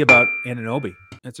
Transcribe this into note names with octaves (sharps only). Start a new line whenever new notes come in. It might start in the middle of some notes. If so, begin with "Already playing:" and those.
D7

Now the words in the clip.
about Anunoby. It's